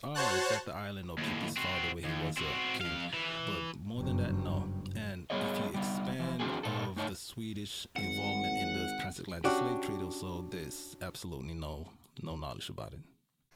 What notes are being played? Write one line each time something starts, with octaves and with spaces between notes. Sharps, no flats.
F#4 C5 C#5 A5 F#6
D#2 A2
C4 F#4
D#2
C4 F#4
F2 F5
E3
F#1 G2
G3 B3 G#4 C#5 D#5
G3 B3 D#4
E3 F3
E3 F#3 C4 D4 F#4 G#4
A#2 D#4 A4
A3 D#4 C#5 A5
G#1 F#5
C#4 D4 F#4 G4